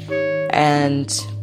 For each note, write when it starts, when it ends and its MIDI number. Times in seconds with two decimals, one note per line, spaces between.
0.11 0.50 73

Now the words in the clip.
And